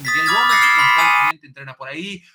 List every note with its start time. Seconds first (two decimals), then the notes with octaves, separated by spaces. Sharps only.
0.05 D#6 A6 B6
0.26 B5 D6 F6 G#6 A6
0.49 E6 F#6 A6 A#6 C7 C#7
0.61 F6 G#6 C7 D7 E7 G7
0.79 B5 C6 F#6 G#6 B6
0.98 G#5 D#6 E6 F#6 C#7 D#7